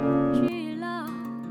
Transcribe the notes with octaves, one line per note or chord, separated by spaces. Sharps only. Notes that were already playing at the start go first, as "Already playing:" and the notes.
Already playing: C#3 D4 F4 A4 D5
B3